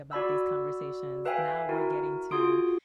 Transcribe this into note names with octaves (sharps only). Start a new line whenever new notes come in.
F#4 D5 B5 E6
A4 B4 E5 F5 G5 G#5
E4 F#4 A#4
F4 F#4 G#4 C6 D#6 D7